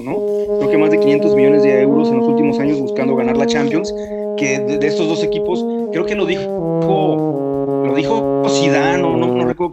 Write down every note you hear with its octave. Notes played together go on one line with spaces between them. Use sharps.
G#3
G#3
G#3
A#3
G#3
A#3
G#3
G#3
G#3
A#3
G#3
G3
E3
D#3
C#3
C#3
C#3
B2